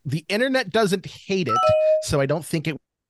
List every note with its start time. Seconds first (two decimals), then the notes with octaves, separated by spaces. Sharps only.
1.49 E6
1.56 F#5
1.63 D#5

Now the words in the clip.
The internet doesn't hate it, so I don't think it